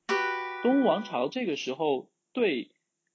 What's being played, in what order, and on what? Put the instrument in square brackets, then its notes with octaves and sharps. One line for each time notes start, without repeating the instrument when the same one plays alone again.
[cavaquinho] F#4 G4 B4